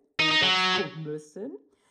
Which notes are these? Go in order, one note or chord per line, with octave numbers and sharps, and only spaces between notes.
D#4
D#4
F#3